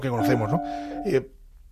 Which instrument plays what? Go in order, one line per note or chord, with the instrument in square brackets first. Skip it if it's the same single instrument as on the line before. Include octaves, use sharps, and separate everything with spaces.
[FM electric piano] D4 F5 F#5